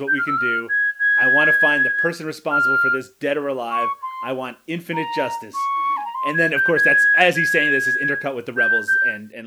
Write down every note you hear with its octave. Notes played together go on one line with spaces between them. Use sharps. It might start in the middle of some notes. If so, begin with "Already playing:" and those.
G6
F6
E6
F6
G#6
G#6
F6
C#6
C6
A#5
C#6
G#5
A#5
C6
G#6
G6
G#6
G#6
G6
G6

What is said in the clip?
what we can do. I want to find the person responsible for this, dead or alive. I want infinite justice. And then, of course, that's as he's saying this is intercut with the rebels and and